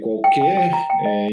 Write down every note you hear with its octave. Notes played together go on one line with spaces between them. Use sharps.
G5
G5
G5
A#5
G5
D#5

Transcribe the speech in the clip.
qualquer é,